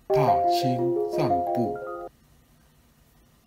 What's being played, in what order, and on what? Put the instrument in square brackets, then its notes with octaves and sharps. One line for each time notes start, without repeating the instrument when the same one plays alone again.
[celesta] G4 D#5 G5
C5 F5
F4
C5
F4
G#4
F4 D#5
C5 F5
F4 D#5 G5
G#4
F6
C5 D#6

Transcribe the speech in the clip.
踏青散步，